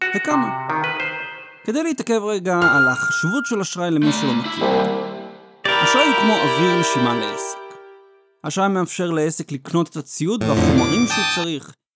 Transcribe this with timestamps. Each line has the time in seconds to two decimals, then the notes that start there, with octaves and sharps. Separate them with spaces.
0.02 F#4
0.31 C3
0.70 D#3
0.84 B4
1.00 C5
2.62 F6
4.03 A3 D5
4.45 E4
4.61 C2 G3 A#3
5.65 E4 G4 A#4 D5
10.41 A2
10.56 F2 A2 D3
10.78 D6
11.10 G5 A5 D#6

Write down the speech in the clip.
וכמה. כדי להתעכב רגע על החשיבות של אשראי למי שלא מכיר אותה. אשראי הוא כמו אוויר נשימה לעסק. אשראי מאפשר לעסק לקנות את הציוד והחומרים שהוא צריך,